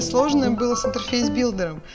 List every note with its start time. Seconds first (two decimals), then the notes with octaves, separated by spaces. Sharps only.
0.01 E2
0.18 A5
0.31 G2
0.43 G#3
0.58 E6
0.72 C#6
0.84 C5
0.96 D6
1.08 F#7
1.22 D4